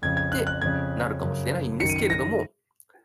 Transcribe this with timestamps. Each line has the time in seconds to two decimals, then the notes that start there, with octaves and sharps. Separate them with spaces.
0.02 F2 C#3 G#6
0.17 G#6
0.32 F#6
0.47 F#6
0.62 F2 C#3 G#6
1.21 F#2 C#3
1.80 F#2 D#3 C#7
1.89 D#7
1.96 C#7
2.10 A#6